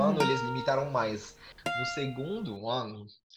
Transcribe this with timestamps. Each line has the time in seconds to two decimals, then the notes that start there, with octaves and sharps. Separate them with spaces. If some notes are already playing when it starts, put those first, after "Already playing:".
0.20 A#4
1.66 F5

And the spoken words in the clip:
ano eles limitaram mais. No segundo ano,